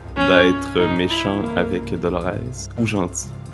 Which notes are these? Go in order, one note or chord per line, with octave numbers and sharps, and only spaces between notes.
C#4
D#4
E4
A#3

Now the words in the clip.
d'être méchant avec Dolores ou gentil.